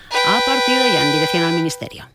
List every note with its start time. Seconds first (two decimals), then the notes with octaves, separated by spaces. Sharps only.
0.11 B4 G5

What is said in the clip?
ha partido ya en dirección al ministerio.